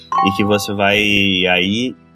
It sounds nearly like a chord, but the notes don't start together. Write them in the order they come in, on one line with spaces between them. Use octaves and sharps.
C6 C#6 G5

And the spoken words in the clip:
e que você vai aí